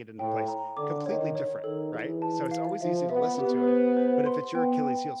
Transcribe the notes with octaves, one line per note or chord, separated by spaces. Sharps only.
A2 G5
A#5
D3 D6
D#3 C#5
C#5
D#3 A4
E3 G#4
A5
F5
F3 E5
B3 E5
B3 G4
C5
C5
C6
B3 G5
G5